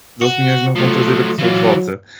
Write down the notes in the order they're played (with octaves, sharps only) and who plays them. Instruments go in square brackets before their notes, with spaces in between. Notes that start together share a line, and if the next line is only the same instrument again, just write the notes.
[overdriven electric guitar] F#4
[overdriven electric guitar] F3 F#3 [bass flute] A3
[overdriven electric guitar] E3 F4 [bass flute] F#3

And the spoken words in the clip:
12 milhões não vão trazer a pessoa de volta.